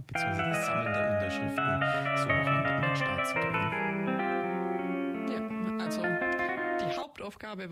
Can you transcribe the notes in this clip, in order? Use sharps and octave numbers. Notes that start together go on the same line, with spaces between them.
E3 F5 G5
E5 F#5
G#3 D#5
D5 E5
G#3 D#5 F5
C#4
C#3 E5 F#5
D#5 F5
C#3
D5 E5
C#3 C#5 D#5
D5 E5
C#3 D#5 F5
C5 D5
C4 C5 D5
D5 E5
E3 A#4 C5
A4 B4
G3 G#4 A#4
C4
F4 G4
F#3
C#4
A3
A3
D#4
F4
C4 F4
F4
F#4
D#4 F4